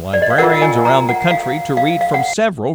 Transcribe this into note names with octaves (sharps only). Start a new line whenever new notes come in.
D5
D#5
F5
F4 A#4 F#5
G#5
A#5
F#5
F5
F5
F5
F#5